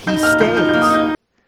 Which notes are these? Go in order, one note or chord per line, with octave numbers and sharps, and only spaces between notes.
D#4 G6
A#3 F6
F3 G6
D#4 G6
A#3 G6
D#6
D#4 G6